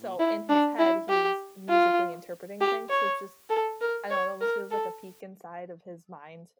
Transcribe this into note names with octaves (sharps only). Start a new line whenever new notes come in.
E4
D4
E4
G4
F4
G4
C#5
A4
A#4
C#5
A#4
A4